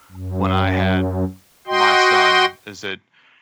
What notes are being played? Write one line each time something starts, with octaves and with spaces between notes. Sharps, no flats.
F#2
F#4 D#5 G5 C6